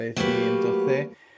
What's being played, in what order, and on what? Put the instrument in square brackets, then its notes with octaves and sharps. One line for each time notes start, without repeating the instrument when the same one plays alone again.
[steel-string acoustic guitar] F#3 A3 A#3 F#4 G4 B4